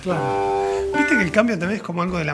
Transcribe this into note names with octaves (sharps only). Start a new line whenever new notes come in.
G2
D4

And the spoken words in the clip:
Claro. Viste que el cambio también es como algo de la.